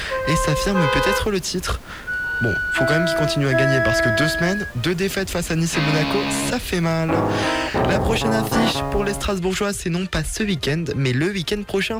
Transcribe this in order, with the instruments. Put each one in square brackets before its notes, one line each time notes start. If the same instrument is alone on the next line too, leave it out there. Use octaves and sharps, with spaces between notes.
[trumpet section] C5
G#4 B4 C5
[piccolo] F#6
[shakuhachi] E4
[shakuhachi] E4 [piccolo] G#6
[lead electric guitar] C#2 C#3
[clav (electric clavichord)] G#2 B2 D#3 E3 C#4
C4 D#4 E4 A#4
B1 E2 A2 C3 D#5
A2 C#3
C3 E3 A#3 D4 E4 F#4
C#3 D#5